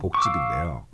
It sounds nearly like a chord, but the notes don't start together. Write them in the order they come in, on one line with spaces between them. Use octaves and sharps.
C#6 D6 E6 F5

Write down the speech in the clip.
복집인데요.